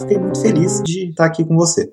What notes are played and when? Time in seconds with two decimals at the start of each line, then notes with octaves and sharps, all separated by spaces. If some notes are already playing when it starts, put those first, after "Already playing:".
Already playing: C3 C4
0.15 C4
0.22 D4
0.31 C3 C4
0.45 C3 C4
0.56 C3 C4
0.66 G#3